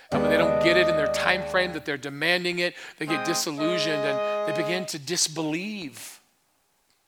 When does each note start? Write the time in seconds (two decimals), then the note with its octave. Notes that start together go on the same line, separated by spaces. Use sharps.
0.12 D#2 G#3 B3 D4 D#5
3.08 G#3 C4 G5 D#6
3.59 G#3 G#4 D#5